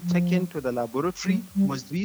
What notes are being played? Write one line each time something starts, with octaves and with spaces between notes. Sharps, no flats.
F3
F#3
G3